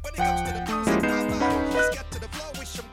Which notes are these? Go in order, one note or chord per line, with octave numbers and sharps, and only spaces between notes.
F3 F#5 G5 C#7
A3 D#6
F3 G#3 A#3 C#4 E4 G4
G#3 B3 D#4 G6 C7 E7
C#4 D#4 B4 F#5 B5
B4 D#5 F#6